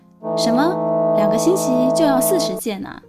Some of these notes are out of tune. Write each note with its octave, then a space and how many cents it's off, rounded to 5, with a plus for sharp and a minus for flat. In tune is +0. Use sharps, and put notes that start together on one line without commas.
E3 +0 A3 +0 D#4 -20